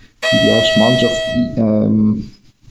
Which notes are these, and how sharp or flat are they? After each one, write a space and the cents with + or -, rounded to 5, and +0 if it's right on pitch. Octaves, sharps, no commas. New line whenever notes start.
E5 -35